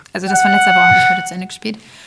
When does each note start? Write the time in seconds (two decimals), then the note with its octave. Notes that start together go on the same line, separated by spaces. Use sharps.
0.28 F#5